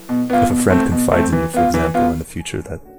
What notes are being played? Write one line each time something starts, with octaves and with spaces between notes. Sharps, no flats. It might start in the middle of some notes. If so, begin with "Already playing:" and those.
B2
B3 F4
B2
A3 C4
B2
A3 C4
E3
B3 F4
E3
B3 F4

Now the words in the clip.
If a friend confides in you, for example, in the future that